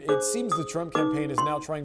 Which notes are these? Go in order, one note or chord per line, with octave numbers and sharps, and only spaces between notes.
D4 G#4 C5 D6
D#6
D#4 B4 D6
C6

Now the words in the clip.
it seems the Trump campaign is now trying